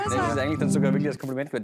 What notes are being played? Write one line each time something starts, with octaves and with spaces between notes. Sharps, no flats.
E2 G#2 D6 E6
C3 D#3 G3